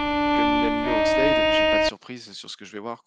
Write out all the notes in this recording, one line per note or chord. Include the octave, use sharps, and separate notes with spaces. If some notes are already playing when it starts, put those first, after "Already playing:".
Already playing: D4
D#4